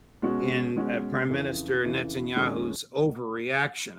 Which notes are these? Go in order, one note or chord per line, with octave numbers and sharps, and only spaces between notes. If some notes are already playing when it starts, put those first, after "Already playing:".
B2 G#3 C#4 F#4
B2 G#3 C#4 F#4
F2 C#3 E3
F2 C#3 E3
F2 C3 D#3 G#3 C#4